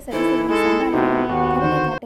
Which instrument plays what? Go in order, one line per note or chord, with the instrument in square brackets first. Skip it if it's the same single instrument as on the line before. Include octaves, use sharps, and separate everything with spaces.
[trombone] E3 [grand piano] D#4 C5 [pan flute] E4 [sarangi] A4
[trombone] G#3 [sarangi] A4
[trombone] C3 [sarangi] B3 [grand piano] D#4 F#4
[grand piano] D#2 G4 [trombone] F#4
[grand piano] D3 D#3 [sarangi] C5